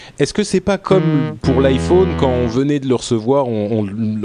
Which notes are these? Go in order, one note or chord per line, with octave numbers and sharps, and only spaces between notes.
D#3
E2